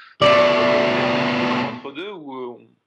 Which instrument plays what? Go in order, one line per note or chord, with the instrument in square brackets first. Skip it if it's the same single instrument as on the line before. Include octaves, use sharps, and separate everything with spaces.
[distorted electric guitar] B2 A3 [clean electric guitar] D5